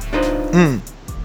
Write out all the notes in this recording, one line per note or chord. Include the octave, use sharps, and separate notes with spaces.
D4 D#4 F4 B4 C5 D#5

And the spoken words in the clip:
Mm.